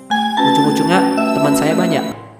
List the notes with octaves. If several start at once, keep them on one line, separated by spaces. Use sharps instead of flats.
A3 G#5
C#4 F#4 B4 A5
A3
C#4 F#4 B4
A3 E5
C#4 F#4 B4
A3